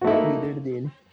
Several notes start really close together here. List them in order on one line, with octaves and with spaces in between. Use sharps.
F#4 A3 E4 D#4 A#3